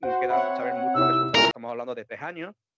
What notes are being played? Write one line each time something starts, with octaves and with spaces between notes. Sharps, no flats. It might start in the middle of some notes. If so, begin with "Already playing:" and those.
F#4 C5 F#5
C4 C#5 E5 F#5 B5
C3 D#4 E4 E6
C#2 A3 E4 A#4 F#5 G#5 F7